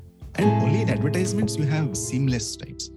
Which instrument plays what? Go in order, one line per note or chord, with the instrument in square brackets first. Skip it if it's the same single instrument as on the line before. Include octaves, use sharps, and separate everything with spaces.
[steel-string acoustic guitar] A2 C3 G#3 E4 G#4 A4